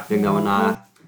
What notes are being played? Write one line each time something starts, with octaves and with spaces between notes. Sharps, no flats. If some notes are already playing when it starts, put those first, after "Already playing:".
F#3
E3
A3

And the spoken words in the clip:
Ik denk dat we na